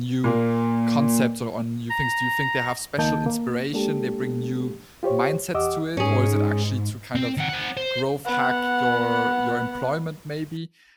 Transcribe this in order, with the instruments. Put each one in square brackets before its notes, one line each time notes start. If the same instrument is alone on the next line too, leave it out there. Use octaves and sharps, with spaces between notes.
[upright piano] A#2 A#3
[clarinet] A#5
[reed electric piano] C#2 D#3 A#3 D#5 A5 G6
A#3
G#3 A#3 D4 G4 A4
F4 G4 C5 C#5
E2 G4 D#5 F#5 D6 E6
[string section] G#2 [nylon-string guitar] C#4 G#4
[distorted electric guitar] C4
D#3 F#5
C4 F#5
C5
[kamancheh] B3 F#5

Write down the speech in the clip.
new concepts or on new things? Do you think they have special inspiration? They bring new mindsets to it? Or is it actually to kind of growth hack your your employment maybe?